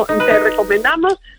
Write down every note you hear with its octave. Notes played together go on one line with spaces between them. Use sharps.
D#4
B4
D#4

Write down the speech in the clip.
te recomendamos